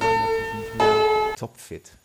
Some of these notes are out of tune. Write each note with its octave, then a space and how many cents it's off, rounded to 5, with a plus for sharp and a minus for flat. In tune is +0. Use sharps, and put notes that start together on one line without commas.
A4 +35
A4 -45